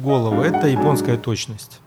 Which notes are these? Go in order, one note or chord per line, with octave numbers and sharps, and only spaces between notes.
D#5
G#2 F#3 D4 F5
F#5
G#2 F#3 D4 G#5